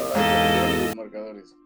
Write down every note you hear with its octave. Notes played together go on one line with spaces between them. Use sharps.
E2 G#2 A#3 A4 D#5